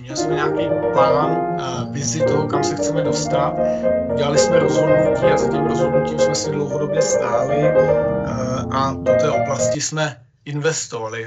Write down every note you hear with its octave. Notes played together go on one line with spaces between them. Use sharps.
D#4
D#3 D4 F4
A#4
F4 G#4
G#2 G4 A#4
A#4 D5
F3 A#4 D5
A#4 D5
C3 C5 D#5
A#4 D5
F3 F4 G#4
F3
A#2
A#2
C5
G2 G4 A#4
G2 F4 G#4
D3 A#4 D5
C5
D#2 A#4 D5
F5
F3 C5 D#5
F5
A#3 C5 D#5
F2 C5 D#5
A#3 A#4 D5
G3 G#4 C5
C5
D#3 G4 A#4
C5 D#5
C2 C5 D#5
A#4 D5
C2
G#4 C5
A#3 G4 A#4
F4 G#4
D#2 F4 G#4
G#4 C5
A#3 G#4 C5
A#4
G#2 G#4 C5
G3 G4 A#4
G3 A#4 D5
D5
G#3 G#4 C5
C5
A#4 D5
G#3
D5 F5
D#2 D5 F5
C5 D#5
D#2 G#4 C5
A#4 D5
C2
A#2
F2
F2
A#2 C5 D#5
A#2 D5 F5
A#2 C5 D#5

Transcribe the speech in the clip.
Měli jsme nějaký plán, uh, vizi toho, kam se chceme dostat. Udělali jsme rozhodnutí a za tím rozhodnutím jsme si dlouhodobě stáli a do té oblasti jsme investovali.